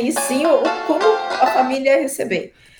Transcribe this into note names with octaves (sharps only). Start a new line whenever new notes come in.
F#3 D5 G#5
F4
F#4 A4 F5 A5
G4 C5 F5
G4 G#4 A#4 B4 F5
E5 A5